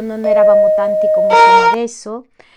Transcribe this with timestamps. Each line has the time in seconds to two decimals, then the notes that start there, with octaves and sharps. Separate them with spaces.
0.24 D#5
1.32 A#4